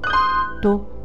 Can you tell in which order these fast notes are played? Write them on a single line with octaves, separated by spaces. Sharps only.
F#6 D#6 G6 C6